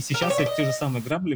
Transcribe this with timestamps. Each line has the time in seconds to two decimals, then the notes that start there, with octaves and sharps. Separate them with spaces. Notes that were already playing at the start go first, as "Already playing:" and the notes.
0.14 A#4
0.22 G4
0.30 C#5
0.38 E5
0.46 D#5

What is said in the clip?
сейчас я в те же самые грабли